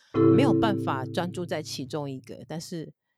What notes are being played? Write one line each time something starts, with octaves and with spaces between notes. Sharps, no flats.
A2 C#3 C4 E4 G4 A4